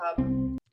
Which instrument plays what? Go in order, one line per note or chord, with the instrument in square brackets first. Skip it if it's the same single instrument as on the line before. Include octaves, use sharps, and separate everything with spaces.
[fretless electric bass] C2 C4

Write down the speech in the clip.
habe.